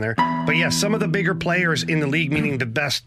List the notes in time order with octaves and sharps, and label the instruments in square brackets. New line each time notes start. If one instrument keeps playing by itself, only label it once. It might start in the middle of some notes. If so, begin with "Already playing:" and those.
[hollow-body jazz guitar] E2 B5